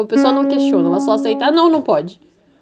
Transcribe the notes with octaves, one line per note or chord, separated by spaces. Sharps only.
C#4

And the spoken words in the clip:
O pessoal não questiona, ela só aceita, ah, não, não pode.